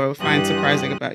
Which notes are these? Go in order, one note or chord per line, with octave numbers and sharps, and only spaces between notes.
G2 E3 G4 D#6 F#6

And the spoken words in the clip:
or find surprising about